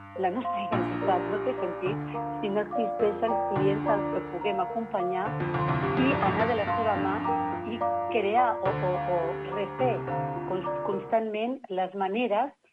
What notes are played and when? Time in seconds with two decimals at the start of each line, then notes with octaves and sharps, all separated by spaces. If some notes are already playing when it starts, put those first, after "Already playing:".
Already playing: G2
0.16 C5
0.44 F5 C6
0.72 A#1 A#2 D4
1.01 G4 A#4 D5 A#5
1.29 G4
1.58 D5 A#5 D6
1.86 D2 D3 D4
2.14 A#4 F5 A#5 D6
2.43 F4
2.71 D5 F5 D6
2.99 F2 F3 A#4
3.27 D5 G5 A#5 D6
3.56 D2 D3 D4
3.84 F4 D5 A#5 D6
4.13 A#4
4.41 F5 A#5
4.70 A#4
4.98 F5 D6
5.25 D2 D3 C5
5.40 F2 F3
5.54 D2 D3 F5 C6
5.68 C2 C3
5.83 G2 G4
5.97 F2
6.10 G2 D5 A#5 D6
6.25 A#1 A#2
6.39 G2 A#4
6.67 G2 F5 C6
6.95 F2 D4
7.24 G2 A#4 G5 A#5 D6
7.52 G2 F4
7.81 D5 F5 A#5 D6
8.09 F4
8.37 D5 A#5 D6
8.66 D2 D3 C5
8.94 F5 A#5 D6
9.22 G4
9.50 C5 A#5 D6
9.79 C2 C3 G4
10.07 D2 D3 C5 F5 A#5
10.36 F4
10.64 D5 A#5 D6
10.93 A#4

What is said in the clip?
La nostra identitat no té sentit si no existeixen clients als que puguem acompanyar i anar de la seva mà i crear o, o, o refer constantment les maneres